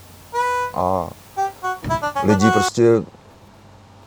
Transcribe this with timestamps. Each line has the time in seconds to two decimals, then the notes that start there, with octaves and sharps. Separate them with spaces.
0.34 B4
1.37 G4
1.63 F#4
1.90 E4
2.02 D4
2.15 C#4
2.29 D4
2.41 F#4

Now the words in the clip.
A lidi prostě